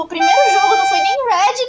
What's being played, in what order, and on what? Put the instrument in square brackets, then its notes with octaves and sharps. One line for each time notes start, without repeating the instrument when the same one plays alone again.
[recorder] G5